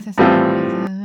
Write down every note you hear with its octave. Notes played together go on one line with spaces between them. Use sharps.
A2 E3 G3 C4 F4